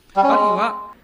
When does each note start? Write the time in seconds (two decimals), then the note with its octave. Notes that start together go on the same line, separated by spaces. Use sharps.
0.16 G3
0.23 C#4
0.30 G#3